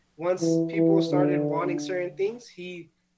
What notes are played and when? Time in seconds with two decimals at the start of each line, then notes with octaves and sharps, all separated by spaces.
0.40 E3
0.76 E3
1.11 D3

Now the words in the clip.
once people started wanting certain things, he, well,